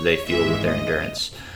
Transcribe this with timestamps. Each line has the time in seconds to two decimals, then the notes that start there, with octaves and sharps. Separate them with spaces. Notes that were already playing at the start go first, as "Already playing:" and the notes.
Already playing: C#5
0.27 G#1 G#2 E3 G#3 E5
0.64 D#5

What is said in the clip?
they feel with their endurance?